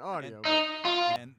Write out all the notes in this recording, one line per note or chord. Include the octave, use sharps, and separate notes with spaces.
D#4
F4